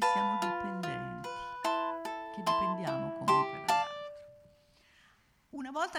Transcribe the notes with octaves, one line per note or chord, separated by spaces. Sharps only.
B4 F5 A5
F4
F4
B4
E4 A5 C6
A4
E4 A5 C6
E4
G4 A5 C6
D5 F5 A5